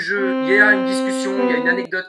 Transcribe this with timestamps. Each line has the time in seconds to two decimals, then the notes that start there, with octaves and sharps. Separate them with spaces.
0.18 C4
1.37 B3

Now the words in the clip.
jeu, il y a une discussion, il y a une anecdote